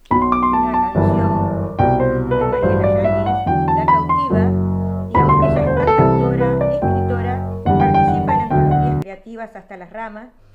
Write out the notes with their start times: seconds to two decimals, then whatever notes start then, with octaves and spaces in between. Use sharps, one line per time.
0.11 B1 B2 F#3 B5
0.21 C6
0.32 D6
0.43 C6
0.53 A5
0.74 A5
0.95 G1 F#2 E3 G3
1.79 C2 B2 G3 G5
2.00 C5
2.31 B4
2.41 A4
2.52 B4
2.62 A1 G2 F#3 C5
2.84 D5
3.04 E5
3.26 F#5
3.46 E2 D3 F#3 G5
3.68 A5
3.88 B5
4.09 C6
4.30 F#1 F#2 F#3
5.14 E1 D2 D3 G3 B5
5.29 C6
5.42 E5
5.56 D5
5.67 C5
5.77 B4
5.87 A4
5.98 C2 C3 E3 G3
6.40 B4
6.61 D5
6.82 F#1 F#2 F#3 G5
7.65 F#1 E2 D3 G3 F#5
7.80 G5
7.94 G5
8.08 F#5
8.28 A5
8.50 E1 D2 D3 F#3 G5
8.71 F#5